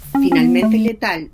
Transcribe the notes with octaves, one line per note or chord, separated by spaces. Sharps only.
C#4
C#4
B3
A3